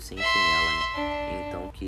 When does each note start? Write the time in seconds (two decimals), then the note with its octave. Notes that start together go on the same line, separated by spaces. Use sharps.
0.18 E5 C6
0.94 D4